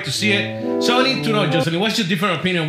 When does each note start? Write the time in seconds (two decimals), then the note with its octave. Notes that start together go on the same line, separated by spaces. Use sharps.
0.14 A2
0.59 G3 B3 E4
1.02 D3
1.47 C4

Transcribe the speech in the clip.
to see it. So I need to know, Jocelyn, what's your different opinion?